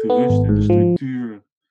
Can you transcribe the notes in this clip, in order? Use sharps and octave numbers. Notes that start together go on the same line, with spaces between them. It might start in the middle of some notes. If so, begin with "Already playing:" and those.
Already playing: A4
B3
G#1
G#2
F3